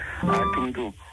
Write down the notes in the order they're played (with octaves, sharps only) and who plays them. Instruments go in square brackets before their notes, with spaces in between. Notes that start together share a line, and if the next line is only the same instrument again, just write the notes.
[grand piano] F3
[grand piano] G3 [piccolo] D6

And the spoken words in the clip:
athi umntu